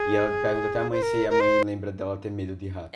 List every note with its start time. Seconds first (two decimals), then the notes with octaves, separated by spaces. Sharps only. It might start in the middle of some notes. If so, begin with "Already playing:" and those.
Already playing: G#4
0.92 C5
1.02 A#4
1.30 A#4
1.40 C5